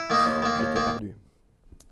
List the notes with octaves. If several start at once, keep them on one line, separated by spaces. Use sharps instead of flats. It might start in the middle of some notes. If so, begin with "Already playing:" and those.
Already playing: E4
D#3 A#3 D#4
D#2
D#3 A#3
D#2
D#3 A#3